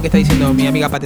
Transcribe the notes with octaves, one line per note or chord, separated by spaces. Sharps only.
G3
D3
C4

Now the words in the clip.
que está diciendo mi amiga Pat